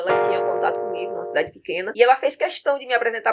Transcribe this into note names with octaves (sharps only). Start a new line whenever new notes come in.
F#4 G#4 A#4 D5 F5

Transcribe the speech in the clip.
Ela tinha um contato comigo, numa cidade pequena, e ela fez questão de me apresentar